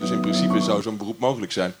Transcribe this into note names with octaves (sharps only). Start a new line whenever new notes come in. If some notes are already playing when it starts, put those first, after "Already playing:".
Already playing: D#3 F#3 B3 E4 D#6
D#3
F#3 B3 E4
D#3 C#6